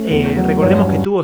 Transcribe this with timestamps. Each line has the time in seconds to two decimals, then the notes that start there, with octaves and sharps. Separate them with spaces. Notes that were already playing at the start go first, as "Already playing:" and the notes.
Already playing: A3 C#4
0.11 E2
0.36 F#3
0.62 G2 C#5
0.87 C#4